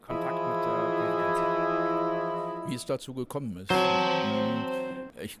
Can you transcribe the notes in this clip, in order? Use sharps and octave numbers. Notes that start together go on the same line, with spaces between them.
E3 F3 E4 G#4 D#5
F#3 C4 C5 A5